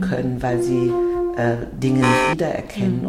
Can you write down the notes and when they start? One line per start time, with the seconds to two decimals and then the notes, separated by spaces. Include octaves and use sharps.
0.47 F4
1.79 D4
2.02 C3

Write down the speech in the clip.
können, weil sie äh, Dinge nicht wiedererkennen mhm.